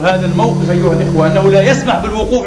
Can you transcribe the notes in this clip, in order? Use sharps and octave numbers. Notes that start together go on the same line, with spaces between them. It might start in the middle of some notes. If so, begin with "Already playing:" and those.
D3 F#3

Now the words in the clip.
هذا الموقف أيها الإخوة أنه لا يسمح بالوقوف